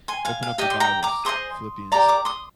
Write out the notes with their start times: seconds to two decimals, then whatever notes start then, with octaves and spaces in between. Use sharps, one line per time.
0.08 G#5 C6
0.25 F5 G#5
0.43 F5
0.58 G4 D5 D#5 G5
0.70 C6
0.80 G5 A#5
1.03 A#5 D6
1.25 G#4 C5 D#5 C6 D#6
1.92 G4 A#4 D5 A#5 D6
2.08 A#5 D6
2.25 C6 D#6